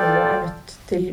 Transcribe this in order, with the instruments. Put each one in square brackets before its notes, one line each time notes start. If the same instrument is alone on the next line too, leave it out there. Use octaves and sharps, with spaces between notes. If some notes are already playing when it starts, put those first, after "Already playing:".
Already playing: [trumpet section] F4 A4 D5 G5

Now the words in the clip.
nå er nødt til